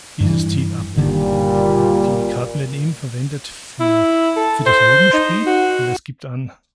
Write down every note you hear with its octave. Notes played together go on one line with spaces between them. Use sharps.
G2 E3
G1 A#2 D3 D#3 G3
E4
A4
C5
D#4
F#4